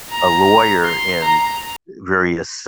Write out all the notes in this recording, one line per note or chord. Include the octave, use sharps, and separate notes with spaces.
A#5
C6
A#5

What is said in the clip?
a lawyer in various